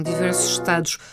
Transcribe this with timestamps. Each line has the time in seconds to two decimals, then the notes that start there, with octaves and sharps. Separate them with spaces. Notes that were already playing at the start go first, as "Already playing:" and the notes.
0.05 B2 F#3 B3 D#4
0.22 F4
0.32 F#4
0.39 G#4
0.57 F4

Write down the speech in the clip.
diversos Estados.